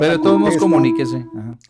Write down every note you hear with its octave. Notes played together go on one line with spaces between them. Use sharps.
D#4
E4
D#4
E4